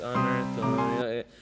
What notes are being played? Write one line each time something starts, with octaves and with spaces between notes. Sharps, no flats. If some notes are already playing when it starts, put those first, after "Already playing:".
C3 G3 C4 C6 D#6
C3 G3 C4 A#5 D6
G#5 C6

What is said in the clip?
honor, don't,